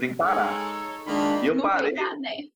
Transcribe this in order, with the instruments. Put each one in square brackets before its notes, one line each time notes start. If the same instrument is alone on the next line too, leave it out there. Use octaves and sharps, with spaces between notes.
[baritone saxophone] G#3 [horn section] D#4 A4 C#5
[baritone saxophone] D#3 [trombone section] G#3 D4 [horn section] A#3 F4 B5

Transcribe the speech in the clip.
tenho que parar. E eu parei, né?